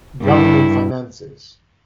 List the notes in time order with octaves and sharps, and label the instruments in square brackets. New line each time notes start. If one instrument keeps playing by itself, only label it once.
[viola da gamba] G2 E4